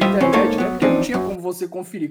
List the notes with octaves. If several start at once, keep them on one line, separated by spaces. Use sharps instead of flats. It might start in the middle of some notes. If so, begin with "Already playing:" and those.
G3 F4 G4 C5 D#5 E5
C3 E3 C4 C#4
G#2 A3 A#3 D#4 A4 C#5
F#3 B3
E3 F3 C4 D4 D#4
F#2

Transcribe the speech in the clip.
internet, né? Porque não tinha como você conferir.